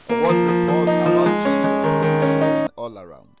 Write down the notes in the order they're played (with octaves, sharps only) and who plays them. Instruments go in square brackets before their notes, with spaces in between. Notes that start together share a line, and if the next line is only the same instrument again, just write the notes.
[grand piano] A#3
F3
F3
F3
D#4
F3
G#3
C#4
G#3
D#3
D#3
C#4
D#4